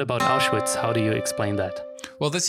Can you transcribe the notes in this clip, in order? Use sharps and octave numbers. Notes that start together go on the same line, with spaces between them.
C4 D5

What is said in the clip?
about Auschwitz? How do you explain that? Well, this